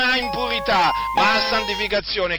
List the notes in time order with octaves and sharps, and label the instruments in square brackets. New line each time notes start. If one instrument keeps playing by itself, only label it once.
[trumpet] C#5 [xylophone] G#5
[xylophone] A#5 [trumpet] C6
[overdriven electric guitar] A3 [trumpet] C5 [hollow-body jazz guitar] G#5
[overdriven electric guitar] A#4